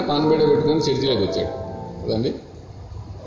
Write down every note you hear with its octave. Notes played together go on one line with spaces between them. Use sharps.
A#2 G3 A#3 A#4
A4
A#4
A4
A#4
A#4
A#4
C5
E5
G5
D3 F3 A#3 A5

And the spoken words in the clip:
పానబీడ పెట్టుకుని చర్చిలోకి వచ్చాడు. కదండి